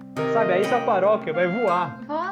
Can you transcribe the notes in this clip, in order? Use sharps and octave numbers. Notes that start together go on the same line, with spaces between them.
C3 D#3 A#4 D#5
C#4 G5 B5
F5
C5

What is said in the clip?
Sabe, aí sua paróquia vai voar.